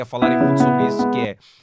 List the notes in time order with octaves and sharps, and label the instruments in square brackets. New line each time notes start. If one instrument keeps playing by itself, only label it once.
[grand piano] B3 E4
C#3
B3
G#3
B3